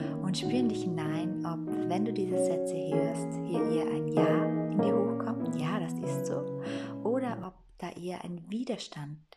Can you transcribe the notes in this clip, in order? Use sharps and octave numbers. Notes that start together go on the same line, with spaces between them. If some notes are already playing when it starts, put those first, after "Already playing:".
Already playing: D#3 A#3 C#4 E4
A#2 G#3 D#4 F#4
E3 A#3 D#4
B2 G#3 D#4 F#4
F#3 C#4 F#4 C#5
E3 A#3 C#4 E4 G#4
A#3 D#4 A#4
E3 A#3 D#4 G#4 D#5
A#2 A#3 C#4
E3 B3 E4
C#3 F#3 C#4 E4 B4
A#2 G#3 C#4 E4
A#2 F#3